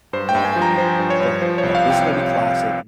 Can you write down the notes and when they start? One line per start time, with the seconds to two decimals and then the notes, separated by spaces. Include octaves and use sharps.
0.13 G2 C5
0.29 G5
0.35 G2
0.45 G#5
0.56 F3
0.62 A#5
0.77 F3 C5
0.99 G2
1.10 C#5
1.20 G2
1.42 F3 C5
1.58 C#5
1.63 C2
1.75 F5
1.85 C3 G5